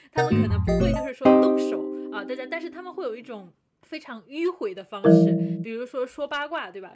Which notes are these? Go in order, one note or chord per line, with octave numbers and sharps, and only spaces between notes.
C3 A#4 F#5 A6
G#2 D#3 A3 A#3 D4 F#4
F2 G#2
A#1 F3 G4 D#5
G1 B2 A3 C4 C#5
D#5 A5
C4 D#4 G4 D#5
E3 F3 G3 E4 A#4